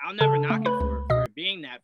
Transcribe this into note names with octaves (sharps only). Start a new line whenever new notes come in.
C#3 A4 A5
A3
B4 B5
C#2
B2 D#5 D#6